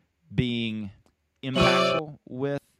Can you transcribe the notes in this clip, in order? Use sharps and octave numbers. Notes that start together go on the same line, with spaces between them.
C3 F#3 F4 C#5 D5 E6 D#7 F#7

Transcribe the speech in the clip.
being impactful with,